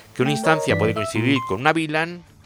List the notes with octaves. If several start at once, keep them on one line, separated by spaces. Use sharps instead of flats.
A3 G5
A#4 C#5 D#5 A#5
G2 E3 B4 D5 B6
E5 E6
A#2
C6